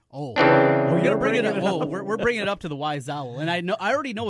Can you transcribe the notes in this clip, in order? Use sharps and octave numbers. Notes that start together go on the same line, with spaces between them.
C#3 E3 C4 D4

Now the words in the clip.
Oh. Oh, we're you're gonna bring it up. bringing it Oh, up. we're, we're bringing it up to the wise owl, and I know I already know